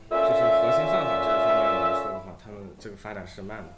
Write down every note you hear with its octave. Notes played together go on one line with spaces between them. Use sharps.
A#2 C#4 F4 A4 E5